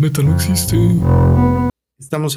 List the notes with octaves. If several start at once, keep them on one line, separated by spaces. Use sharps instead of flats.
F2
A1
F1
B3